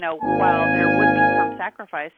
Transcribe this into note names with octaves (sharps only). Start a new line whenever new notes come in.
G#1 A#3 G#5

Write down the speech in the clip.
know, while there would be some sacrifice